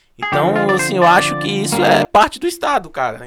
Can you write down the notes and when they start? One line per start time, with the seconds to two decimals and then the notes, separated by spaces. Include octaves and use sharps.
0.23 G#4
0.32 D3 F3 C4 G4
0.56 F4
0.69 D5
0.79 C5
1.02 D5
1.72 D3 G3 A#3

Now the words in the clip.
Então, assim, eu acho que isso é parte do Estado, cara.